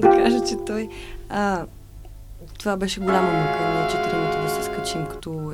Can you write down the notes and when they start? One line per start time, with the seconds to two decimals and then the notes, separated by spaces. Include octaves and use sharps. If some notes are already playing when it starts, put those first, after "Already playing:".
0.03 F4 G4
3.07 G#3 C#4 F4 F#4 E5 F5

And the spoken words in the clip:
да кажа, че той... А, това беше голяма мъка, ние четиримата да се скачим като